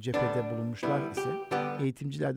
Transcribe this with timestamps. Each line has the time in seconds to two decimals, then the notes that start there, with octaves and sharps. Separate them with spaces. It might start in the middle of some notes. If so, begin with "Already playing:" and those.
0.14 D3 G3 B3 D4
0.83 D3 G3 B3 E4
1.17 G4
1.51 D3 G3 B3 G4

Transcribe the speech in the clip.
cephede bulunmuşlar ise eğitimciler